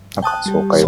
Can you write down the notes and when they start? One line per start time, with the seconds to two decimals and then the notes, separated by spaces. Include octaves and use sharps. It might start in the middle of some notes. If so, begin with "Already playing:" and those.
0.22 G5 A5 D#6 F#6
0.46 G3 G4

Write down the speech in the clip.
なんか紹介が。